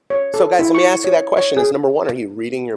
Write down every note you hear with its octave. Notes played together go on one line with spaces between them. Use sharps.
C#5
A4
E4
C#6
C#5
C#5
G#4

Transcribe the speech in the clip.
So, guys, let me ask you that question: Is number one, are you reading your